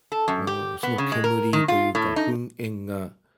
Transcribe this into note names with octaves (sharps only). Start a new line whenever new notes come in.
A4
F#2
G4
B3
C#3
G#3
A#4
D#3
F4
A2
D#4